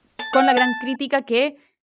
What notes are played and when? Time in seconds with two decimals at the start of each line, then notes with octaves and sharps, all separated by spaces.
0.19 A5
0.33 F#5
0.57 A5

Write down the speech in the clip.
con la gran crítica que